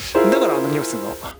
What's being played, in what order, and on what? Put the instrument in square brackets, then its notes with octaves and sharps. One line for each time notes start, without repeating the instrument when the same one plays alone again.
[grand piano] E4 F4 G#4 A#4 C5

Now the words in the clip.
だからあの匂いするの。